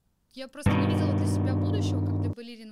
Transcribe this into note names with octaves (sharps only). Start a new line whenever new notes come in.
G2 B2 D#3